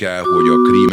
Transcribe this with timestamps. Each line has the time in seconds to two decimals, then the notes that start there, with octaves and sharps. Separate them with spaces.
0.24 F#4 D6
0.39 B3
0.54 F#4
0.68 F#4